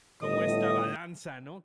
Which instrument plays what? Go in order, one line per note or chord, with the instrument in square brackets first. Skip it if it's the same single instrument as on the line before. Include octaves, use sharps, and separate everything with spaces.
[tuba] G1 [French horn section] A2 [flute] D#5 [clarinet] D#6